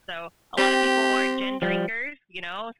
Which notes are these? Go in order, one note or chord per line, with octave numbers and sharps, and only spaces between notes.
C4 G4
F3 G3